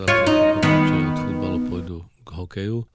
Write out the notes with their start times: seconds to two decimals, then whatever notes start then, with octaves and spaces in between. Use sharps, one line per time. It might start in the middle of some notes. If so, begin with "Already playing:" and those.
0.08 F4 C#5
0.27 D#4
0.63 D#3 B3